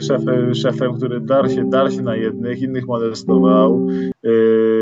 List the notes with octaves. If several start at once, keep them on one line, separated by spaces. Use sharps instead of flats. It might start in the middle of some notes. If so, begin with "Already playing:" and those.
Already playing: D3 A3 E4 G4
G3 C4 G4
F#3 C4 G4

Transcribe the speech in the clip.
szefem, szefem który dar się, dar się na jednych, innych molestował, e,